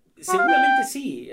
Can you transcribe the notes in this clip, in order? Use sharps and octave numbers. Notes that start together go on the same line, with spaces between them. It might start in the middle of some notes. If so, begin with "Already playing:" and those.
F#4
F5
G5